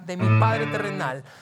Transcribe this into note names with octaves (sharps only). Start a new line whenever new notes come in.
A2
D3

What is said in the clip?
de mi Padre terrenal